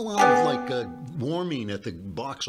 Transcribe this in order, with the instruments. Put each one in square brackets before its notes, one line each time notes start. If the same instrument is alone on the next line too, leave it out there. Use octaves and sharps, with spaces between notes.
[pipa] B3 G4 G#4